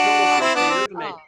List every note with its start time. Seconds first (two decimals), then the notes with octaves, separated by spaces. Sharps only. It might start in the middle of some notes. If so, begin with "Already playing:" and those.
Already playing: D4 F#4
0.40 C4 E4
0.55 B3 D4
0.69 C4